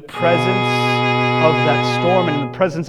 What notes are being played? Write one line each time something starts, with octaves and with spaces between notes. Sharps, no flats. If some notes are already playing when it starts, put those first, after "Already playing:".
B2 G#4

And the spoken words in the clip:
presence of that storm and in the presence